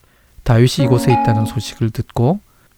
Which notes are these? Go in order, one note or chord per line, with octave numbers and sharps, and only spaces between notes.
A#3 C#4
G#5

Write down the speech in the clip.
다윗이 이곳에 있다는 소식을 듣고